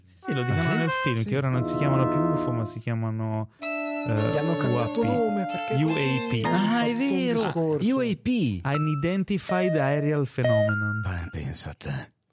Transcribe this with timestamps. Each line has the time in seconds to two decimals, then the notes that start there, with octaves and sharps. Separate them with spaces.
0.25 F#4
0.88 C5
1.52 E2 D#4 F4 E5
3.62 D4 E5 E6
4.17 A4 C#5
5.03 F5
5.50 A4
5.87 C5 A5
6.44 E3 B3 F4 B4 A#5
8.75 E6
9.49 D#5
10.44 D#5
10.69 F6